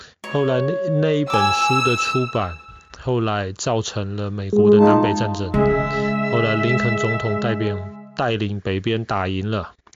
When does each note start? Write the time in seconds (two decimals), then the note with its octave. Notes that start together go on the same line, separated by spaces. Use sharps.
0.24 C#5
1.30 G#5 D6 E6
4.53 G#3
4.78 D#4 F4 A5
5.54 C#3 G#3 E5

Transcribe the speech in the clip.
后来那那一本书的出版，后来造成了美国的南北战争。后来林肯总统带兵带领北边打赢了，